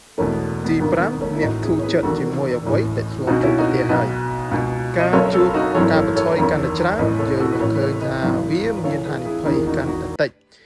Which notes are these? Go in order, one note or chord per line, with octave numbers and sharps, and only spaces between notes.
E1 E2 B2 A3 C#4
B3
B3
E1 D#2 D#3 B3
B3
A3 C#4
E4
A1 A2 E3 D#4 F#4
E4 G#4
C#5
G#4 B4
E1 E2 D#3 F#4 A4
A1 A2 E3
C#2 B2 D#4 F#4
C#4 E4
D#4 F#4
B1 B2 B4 D#5
C#2 B2
D#5
F#1 F#2 C#3 A4 C#5
A4 C#5
D#4 F#4
G#1 F#2 E3 A4 C#5
A4 C#5
A4 C#5
F#1 E2 D#3
A1 A2 E3 B4 D#5
A4 C#5
F#4 A4
B4
A1 A2 E3 A4 C#5
B4
A4 C#5
B4 D#5
G#1 F#2 C#3 E3
B4
C#2 C#3 E3 A4 C#5
G#4 B4
E4 G#4
E1 E2 D#3 E4 G#4
D#4 F#4
D#4 F#4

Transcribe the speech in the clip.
ទី 5អ្នកធូរចិត្តជាមួយអ្វីដែលធ្លាប់ជួបប្រទះហើយ ការជួបការបថុយកាន់តែច្រើន យើងនឹងឃើញថាវាមានហានិភ័យកាន់តែតិច